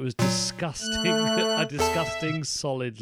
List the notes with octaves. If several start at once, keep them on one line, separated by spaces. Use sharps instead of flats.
A#2 F#3
A3 F#6
E2 A4 E5 A5